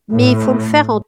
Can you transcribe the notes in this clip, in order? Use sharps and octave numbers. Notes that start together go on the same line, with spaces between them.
A2